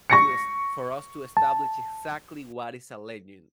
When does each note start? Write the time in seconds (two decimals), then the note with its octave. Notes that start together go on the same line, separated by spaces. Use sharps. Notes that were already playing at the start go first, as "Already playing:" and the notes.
0.10 C#6 A#6 C#7
1.37 A5